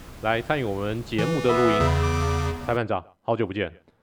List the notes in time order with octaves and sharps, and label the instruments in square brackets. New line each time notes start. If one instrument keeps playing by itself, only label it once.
[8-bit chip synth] E3
[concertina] B3 E5
[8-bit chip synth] E2 C#3
[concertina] D6